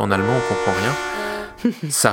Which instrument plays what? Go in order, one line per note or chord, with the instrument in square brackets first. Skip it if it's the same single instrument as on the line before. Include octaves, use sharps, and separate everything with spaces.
[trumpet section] D4 F4 F#4 [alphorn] A#4
[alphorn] G#3